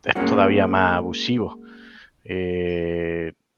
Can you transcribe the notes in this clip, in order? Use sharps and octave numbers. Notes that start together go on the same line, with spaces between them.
G#3 A#3 C#4 F#4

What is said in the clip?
todavía más abusivo. Eh,